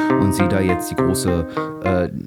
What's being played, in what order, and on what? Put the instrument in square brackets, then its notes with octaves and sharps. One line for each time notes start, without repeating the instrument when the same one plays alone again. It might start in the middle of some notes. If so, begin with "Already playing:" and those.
Already playing: [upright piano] D#4
[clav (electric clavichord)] C3
F3
F4
C3
C4
D#3
F4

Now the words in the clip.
und sie da jetzt die große, äh,